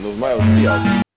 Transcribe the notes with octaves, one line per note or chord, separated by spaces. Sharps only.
D#5
G2 A3
E4
G#5 F6
A#2 G3 A#3